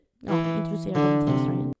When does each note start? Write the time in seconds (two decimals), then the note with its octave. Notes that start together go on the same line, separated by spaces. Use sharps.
0.29 E3
0.95 D3
1.27 C3